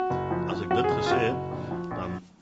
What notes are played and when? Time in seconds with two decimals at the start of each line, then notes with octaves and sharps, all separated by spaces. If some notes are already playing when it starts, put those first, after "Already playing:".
Already playing: F#4
0.10 F#1
0.31 F3
0.50 F3
0.71 F#2 F#4
0.84 G#4
0.91 F#1
0.98 G#4
1.06 F4
1.11 F#1 F#4
1.32 F#1
1.51 A#1
1.71 F3
1.91 A#1